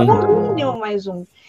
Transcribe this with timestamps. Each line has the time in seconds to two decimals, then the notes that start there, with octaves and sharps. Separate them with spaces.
0.09 G#2 G#4
0.28 F3 G#3
0.48 A#2